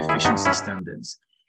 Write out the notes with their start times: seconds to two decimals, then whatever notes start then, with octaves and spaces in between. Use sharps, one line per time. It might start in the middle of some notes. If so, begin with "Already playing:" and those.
Already playing: D#2
0.09 E4 G#4
0.25 G2 B3 D#4
0.45 C#4 E4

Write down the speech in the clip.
efficiency standards